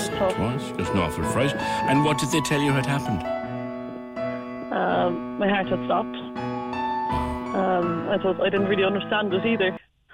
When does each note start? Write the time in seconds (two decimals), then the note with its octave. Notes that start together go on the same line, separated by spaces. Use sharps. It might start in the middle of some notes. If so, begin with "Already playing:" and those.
Already playing: A2 E3 G#4
0.12 A4
0.30 A4
0.49 B2
0.79 A4
0.85 B4
1.22 A2 E3 B4
1.41 C#5
1.59 A5
1.78 A5
1.95 B2 C#6
2.14 C#6
2.32 B5
2.51 A5
2.64 G#5
2.69 B2 A5
3.06 F#5
3.25 E5
3.43 B2
4.16 B2 E5
4.89 B2
5.63 B2
6.36 B2 G#5
6.73 A5
7.09 B2 B5
7.46 C#6
7.82 A2 E3 E6
8.56 A2 E3 D#6
9.30 A2 E3